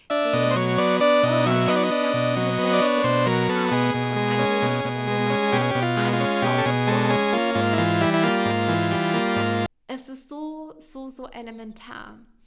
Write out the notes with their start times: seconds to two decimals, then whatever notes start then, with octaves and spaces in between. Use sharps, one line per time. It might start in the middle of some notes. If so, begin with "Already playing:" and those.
0.10 D4 E5
0.33 B2 D#5
0.51 C5
0.56 F#3 C#5
0.78 B3 D5
1.00 D4 D5
1.23 B2 D#5
1.46 F#3 E5
1.68 B3 D#5
1.76 D5
1.84 D#5
1.91 D4
2.14 B2
2.37 F#3
2.58 B3
2.73 D5
2.82 D4 C#5
3.04 B2 C5
3.26 F#3 A#4
3.49 B3 A4
3.71 B2 G#4
3.95 B2
4.16 G#3
4.39 C#4
4.62 B2
4.85 B2
5.08 G#3
5.30 C#4
5.52 B2 G4
5.61 G#4
5.71 B2 G4
5.82 F4
5.97 G#3
6.13 F4
6.20 C#4
6.42 B2 G4
6.58 A4
6.65 B2 G#4
6.87 G#3 A4
7.10 C#4 G#4
7.33 A#3 F4
7.55 G#2 F4
7.73 E4
7.78 E3 F4
8.01 G3 E4
8.14 E4
8.23 A#3 F4
8.45 G#2
8.69 E3
8.91 G3
9.14 A#3
9.36 G#2